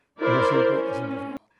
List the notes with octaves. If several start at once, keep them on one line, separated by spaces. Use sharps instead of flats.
E4 A#4 C5 D5
C#4